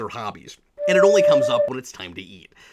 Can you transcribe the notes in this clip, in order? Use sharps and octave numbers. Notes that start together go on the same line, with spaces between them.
D5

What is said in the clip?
or hobbies and it only comes up when it's time to eat.